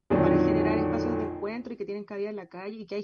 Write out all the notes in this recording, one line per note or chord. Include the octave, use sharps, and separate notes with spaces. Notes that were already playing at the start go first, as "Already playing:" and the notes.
A#1 F2 D3 D#3 F#3